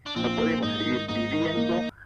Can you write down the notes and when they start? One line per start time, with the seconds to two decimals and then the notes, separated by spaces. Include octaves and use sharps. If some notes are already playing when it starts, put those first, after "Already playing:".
0.06 D4
0.16 A#1 C4
0.39 A#3
0.63 G#2 D#4
0.85 D#3
1.09 G#2 D#4
1.32 D#3
1.55 A#3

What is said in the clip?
No podemos seguir viviendo